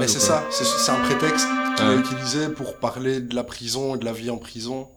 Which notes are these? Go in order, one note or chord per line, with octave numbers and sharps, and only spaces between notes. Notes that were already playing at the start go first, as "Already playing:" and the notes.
A#3 C5
C5
C#5
C#5
D5
B3 D5
C4